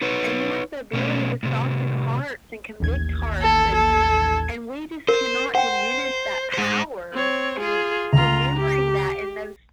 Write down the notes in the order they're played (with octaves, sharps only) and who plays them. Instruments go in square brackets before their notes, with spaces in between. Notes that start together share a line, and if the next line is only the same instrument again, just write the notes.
[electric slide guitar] D#4 B4 C#5
B2 A3 C#4
A2 C3
[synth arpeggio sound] A1 D#2 G#6
[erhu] A4
A4
[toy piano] A#4 [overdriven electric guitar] C5
[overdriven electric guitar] C5 [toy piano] F#5 G5
[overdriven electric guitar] G#3 C5
[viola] C4 C#5
F4 G#4
[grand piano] C#2 [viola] F4 A#5
[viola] G4